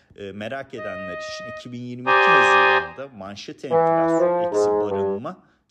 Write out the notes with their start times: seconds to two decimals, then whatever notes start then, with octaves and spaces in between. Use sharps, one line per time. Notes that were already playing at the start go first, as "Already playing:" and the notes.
0.78 D#5
2.07 G4 C5 D5 G#5 A#5 D#6
3.71 E3
4.19 F3
4.52 G#2
4.90 G2